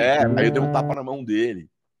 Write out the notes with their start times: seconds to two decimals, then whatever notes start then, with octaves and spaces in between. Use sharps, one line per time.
0.20 A#2
0.30 C3
0.40 D3
0.61 D3